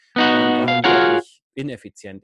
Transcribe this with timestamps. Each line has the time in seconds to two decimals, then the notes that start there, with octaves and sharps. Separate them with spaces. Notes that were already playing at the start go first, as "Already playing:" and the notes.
0.16 B3 D#4 F#4
0.63 B2 F5
0.84 F4 F#4 G#4 A#4 C#5 F#5